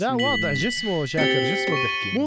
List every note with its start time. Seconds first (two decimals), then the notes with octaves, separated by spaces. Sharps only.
0.19 B6 F#7
1.17 C4 G4 A6 C#7 G7
1.72 C#6 D#7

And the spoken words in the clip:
لا واضح. جسمه شاكر جسمه بيحكي مو